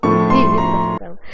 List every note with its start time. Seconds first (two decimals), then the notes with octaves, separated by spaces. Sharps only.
0.03 A2 F3 A3 C#6
0.30 C6
0.58 A#5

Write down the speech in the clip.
irritação.